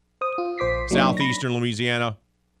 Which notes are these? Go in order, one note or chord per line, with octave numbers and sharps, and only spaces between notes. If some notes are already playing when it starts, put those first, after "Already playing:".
C5 D#6
F4
A#1 C5 D6 B6 C7
F#3 A#3 D4 D#4 C#5
B5 A#6